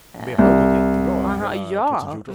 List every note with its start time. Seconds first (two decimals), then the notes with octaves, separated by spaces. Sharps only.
0.38 C2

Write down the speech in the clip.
BP har gått jättebra han har, ja, 2014.